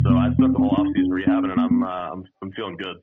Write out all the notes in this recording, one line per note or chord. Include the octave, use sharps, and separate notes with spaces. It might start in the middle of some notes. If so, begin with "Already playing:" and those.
Already playing: E2 B2
B3
C4
C4
C#4
D4
C#4
C#4
B3
B3